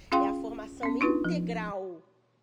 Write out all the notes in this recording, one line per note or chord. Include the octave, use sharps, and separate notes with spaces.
C#4 F4 G#4 F5 G5 C6
B3 C#4
D4 D#4 F4 B4
F3